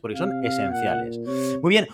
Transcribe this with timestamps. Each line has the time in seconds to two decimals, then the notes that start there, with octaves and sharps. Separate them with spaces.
0.14 C3 F5
0.43 F5
0.71 A#2 F#5
1.27 C3 C#5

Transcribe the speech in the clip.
porque son esenciales. Muy bien,